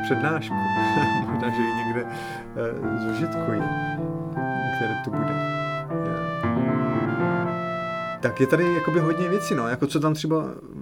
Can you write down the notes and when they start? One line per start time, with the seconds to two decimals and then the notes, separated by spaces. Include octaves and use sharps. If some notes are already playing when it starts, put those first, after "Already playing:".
Already playing: A2 G5
0.13 A2
0.51 G2 A5
0.76 A2
1.02 A2
1.28 A#2 A5
2.05 G5
2.82 A2 F5
3.08 A2
3.21 E5
3.34 E3
3.59 D3 G5
3.97 E3
4.36 C3 G5
5.13 D3 E5
5.90 E3 D5
6.43 A#2
6.56 C3
6.68 D3 E5
6.93 A2
7.07 F5
7.20 F3
7.45 E5
8.23 C5
8.61 C5
8.99 E3 D5